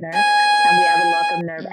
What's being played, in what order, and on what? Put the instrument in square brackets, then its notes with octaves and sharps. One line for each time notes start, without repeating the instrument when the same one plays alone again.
[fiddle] G#5